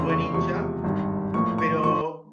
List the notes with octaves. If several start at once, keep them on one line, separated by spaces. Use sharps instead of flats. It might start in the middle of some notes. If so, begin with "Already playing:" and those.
Already playing: F1 E2 C#3 E3 C6
C#6
E2 C3 F3 G#3 C#6
G#1 G2 D#3 G3
A#1 A2 F3 A#3 C#6
C#6
A2 F3 C#6